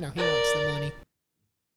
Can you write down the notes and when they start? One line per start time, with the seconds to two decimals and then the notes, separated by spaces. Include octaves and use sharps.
0.17 A#4 D5